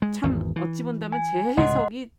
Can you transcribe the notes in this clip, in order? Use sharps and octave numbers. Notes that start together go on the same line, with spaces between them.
G#3
G#1 E2
E3
G#5
C#2 A2 C3 D#5 F#5 C6